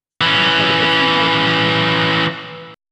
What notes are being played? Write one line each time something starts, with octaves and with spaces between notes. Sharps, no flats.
E3 C#4